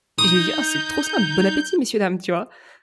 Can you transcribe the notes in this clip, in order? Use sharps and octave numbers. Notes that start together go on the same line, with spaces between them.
D#4 D#6 G6